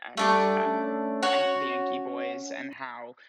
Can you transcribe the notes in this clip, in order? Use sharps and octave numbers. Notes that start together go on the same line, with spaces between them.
G3 A3 D4 D6
C#4
F#4 C#5 C#6